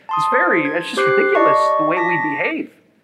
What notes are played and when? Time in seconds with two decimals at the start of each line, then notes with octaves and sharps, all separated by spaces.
0.09 A5 C6 D#6
0.32 C5
0.65 G#6
0.97 G4 C5 D6 F#6 C7
1.35 D5 D#5 A5 C#6
1.97 A5 D6 A#6 B6